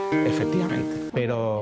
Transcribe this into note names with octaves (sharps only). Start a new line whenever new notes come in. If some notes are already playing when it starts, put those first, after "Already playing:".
Already playing: G3
D#3
A#3
D#3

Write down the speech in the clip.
efectivamente, pero